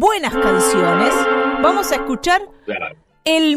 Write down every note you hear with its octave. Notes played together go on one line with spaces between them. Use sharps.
C4 C#4 A4 F5 C6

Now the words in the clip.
buenas canciones. Vamos a escuchar El